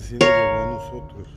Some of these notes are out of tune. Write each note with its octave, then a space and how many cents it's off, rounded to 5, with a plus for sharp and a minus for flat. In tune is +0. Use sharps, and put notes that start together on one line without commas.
A#4 -5 C#5 +0 F5 +0